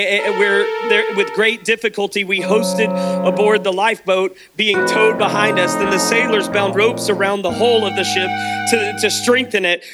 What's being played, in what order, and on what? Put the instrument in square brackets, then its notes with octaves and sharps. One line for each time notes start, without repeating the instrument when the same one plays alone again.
[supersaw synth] A4 A#4
[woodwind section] C#3 F3 F#3
[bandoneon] F2 A2 [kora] F#4 [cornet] B4
[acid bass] C#3 [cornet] D#4
[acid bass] B1
A#2
[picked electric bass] G#2 A#3 [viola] F#5 G5